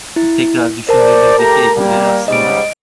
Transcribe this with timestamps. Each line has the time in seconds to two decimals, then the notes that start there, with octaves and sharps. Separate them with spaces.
0.16 E4
0.89 A#4 C5 D5 A5
1.38 A3 G4 A#5
1.76 G3 A#3
2.28 G#2 C#3 G3 D#5 D7